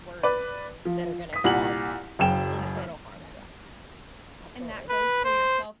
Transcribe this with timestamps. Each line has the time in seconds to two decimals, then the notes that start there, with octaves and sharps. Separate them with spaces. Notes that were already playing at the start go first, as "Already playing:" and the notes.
0.23 B4 D5
0.85 F3
1.33 D#6 B6
1.44 C2 A#2 F#5 F#7
2.19 F#1 F#2 C#3 G5 E7
4.89 B4
5.25 C5